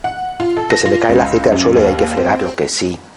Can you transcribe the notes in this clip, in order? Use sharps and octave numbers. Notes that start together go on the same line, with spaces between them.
F#5
F4
A4
A#6
F4
C#2
F#2
D#2
C4